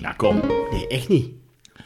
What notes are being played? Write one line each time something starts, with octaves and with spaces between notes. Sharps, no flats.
C5
G#3
D#4
C#4
A#4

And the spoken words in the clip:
Nou, kom. Nee, echt niet.